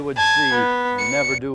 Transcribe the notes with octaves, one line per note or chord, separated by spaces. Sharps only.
A5 G#6
B3
C#7